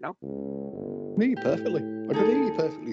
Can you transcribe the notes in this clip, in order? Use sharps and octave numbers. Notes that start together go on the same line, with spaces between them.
C#2
G1
A2 G4
D#2 D#4 G#4 A4